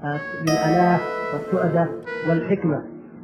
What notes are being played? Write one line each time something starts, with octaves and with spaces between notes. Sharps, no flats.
C#5
A3 D#5 E5 F#5
A4 B4
B2 C5
A#4 B4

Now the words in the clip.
بالأناة والتؤدة والحكمة.